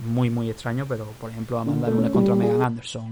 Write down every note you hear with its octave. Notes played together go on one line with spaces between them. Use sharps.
D3
A3
C#4
G3
G#4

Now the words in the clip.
muy, muy extraño, pero por ejemplo Amanda Nunes contra Megan Anderson